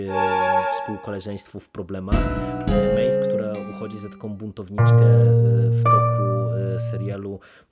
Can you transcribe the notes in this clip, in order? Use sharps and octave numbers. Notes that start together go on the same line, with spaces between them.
A#4 C#5 G#5 A5
B2 F#3 D4 D#4 E5
C#3 G3 C4
G4
A#2
D5